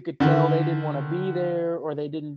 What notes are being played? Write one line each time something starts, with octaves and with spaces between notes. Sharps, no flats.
D3 D#3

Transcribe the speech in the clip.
could tell they didn't want to be there or they didn't